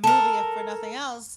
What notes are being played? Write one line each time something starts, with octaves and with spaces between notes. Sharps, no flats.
A4 A#4